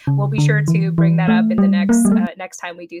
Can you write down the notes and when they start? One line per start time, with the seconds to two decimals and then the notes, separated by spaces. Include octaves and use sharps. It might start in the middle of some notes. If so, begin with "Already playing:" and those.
0.07 C#3
0.38 D3
0.68 E3
0.98 E3
1.28 A3
1.58 G3
1.89 A#3
2.05 G3
2.12 A3